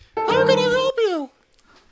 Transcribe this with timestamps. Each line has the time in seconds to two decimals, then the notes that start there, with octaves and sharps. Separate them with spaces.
0.17 A4
0.28 G2 D#3 A#4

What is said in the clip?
How can I help you?